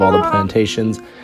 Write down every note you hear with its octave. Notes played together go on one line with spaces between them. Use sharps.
A#4
G#4
E4
D#4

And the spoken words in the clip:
all the plantations